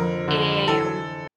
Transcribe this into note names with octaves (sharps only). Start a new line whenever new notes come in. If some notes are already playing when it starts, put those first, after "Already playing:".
Already playing: F2 D3 A#4
D3
E3 A4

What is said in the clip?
em,